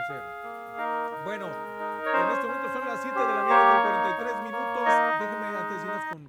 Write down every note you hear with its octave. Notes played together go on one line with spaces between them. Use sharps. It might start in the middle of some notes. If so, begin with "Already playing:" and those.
Already playing: F5
G#4
A#3
D#4 A#4
D#4
G#3
D#4
C#5
C#4 C5
C#4
C#4
G4
A#3 C#5
D#4
A#3
A#3
D#4 D#5
G#3
D#4
D#4